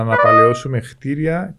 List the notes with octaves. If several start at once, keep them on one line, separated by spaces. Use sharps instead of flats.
B4
D5
D#5